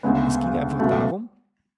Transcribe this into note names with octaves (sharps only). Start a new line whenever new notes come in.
D2 C#3 G#3 B3
C#2 B2 F#3 A3